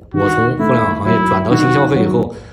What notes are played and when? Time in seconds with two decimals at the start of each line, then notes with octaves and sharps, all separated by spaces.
0.14 D#3 F#4
0.59 A3 E4
1.05 F#3 E4
1.51 D#3 F#4
1.96 F#3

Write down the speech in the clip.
我从互联网行业转到新消费以后，